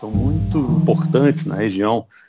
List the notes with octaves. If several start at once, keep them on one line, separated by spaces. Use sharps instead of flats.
A1 G2
D#3 F3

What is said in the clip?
são muito importantes na região,